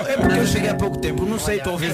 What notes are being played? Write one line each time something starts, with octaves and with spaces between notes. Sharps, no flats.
B1 C#3 F#3 A6